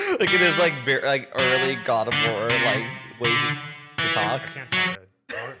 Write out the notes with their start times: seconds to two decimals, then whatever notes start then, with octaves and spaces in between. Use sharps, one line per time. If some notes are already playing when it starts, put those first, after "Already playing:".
0.27 G3
1.39 F#3
2.13 D3
2.50 C3
3.25 D3
3.99 E3
4.73 F#3